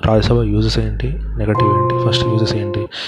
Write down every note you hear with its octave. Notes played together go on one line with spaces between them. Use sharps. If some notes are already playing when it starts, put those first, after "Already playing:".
G#1
B2 F3 C6